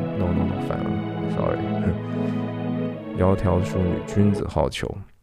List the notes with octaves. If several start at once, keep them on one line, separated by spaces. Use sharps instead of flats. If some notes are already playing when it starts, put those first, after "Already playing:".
Already playing: C#3 E3 G#3 B3 E5
F#5
A2 E3 G#3
E5
A2 E3 G#3 B3 D#5
D#3 A3 C#5
B4
C#3 E3 A3 G#4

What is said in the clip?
No no no，反了，Sorry。窈窕淑女，君子好逑。